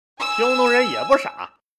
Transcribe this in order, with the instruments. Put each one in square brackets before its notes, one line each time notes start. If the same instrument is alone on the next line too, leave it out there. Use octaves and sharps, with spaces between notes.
[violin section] G#5 E6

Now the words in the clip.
匈奴人也不傻，